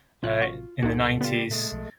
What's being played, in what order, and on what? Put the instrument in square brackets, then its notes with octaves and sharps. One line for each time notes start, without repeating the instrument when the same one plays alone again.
[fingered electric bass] A1 C3 F#3 [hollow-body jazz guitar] F4 [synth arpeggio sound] F#6
[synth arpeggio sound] F#4 C#6
[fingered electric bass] C#2 G2 [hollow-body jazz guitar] A#2 A4 F#5 [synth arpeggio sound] D#4 F#4
[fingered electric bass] C#3 [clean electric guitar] G3 [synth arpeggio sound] B3 F4
[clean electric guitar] G#3 A3
[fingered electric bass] B1 F3